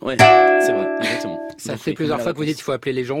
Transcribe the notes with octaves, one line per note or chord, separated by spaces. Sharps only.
D4 E4 F#4